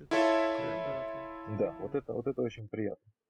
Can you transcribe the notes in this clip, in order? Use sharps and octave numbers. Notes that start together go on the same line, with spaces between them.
E4 F4 A4 C#5 E5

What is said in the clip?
Прям, да, прям. Да, вот это, вот это очень приятно.